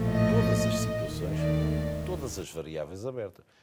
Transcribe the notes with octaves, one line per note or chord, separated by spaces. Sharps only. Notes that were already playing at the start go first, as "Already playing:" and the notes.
Already playing: A#1 A2 F3 A3
D#5
D#2 D#3 A3
D5